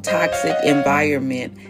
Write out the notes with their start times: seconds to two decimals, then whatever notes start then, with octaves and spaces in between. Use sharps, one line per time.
0.07 C5 D#5
0.32 C#5 F5
0.49 D#5 F#5
0.67 C#5 F5